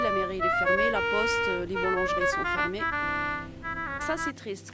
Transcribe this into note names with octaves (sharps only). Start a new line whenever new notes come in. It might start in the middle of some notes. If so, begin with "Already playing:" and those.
Already playing: D5
E5
F5
C#5
C#5
A#4
A#4
A4
C#5
D5
C#5
G4
F4
D4
E4
D4
E4
E4
C#4
D4
E4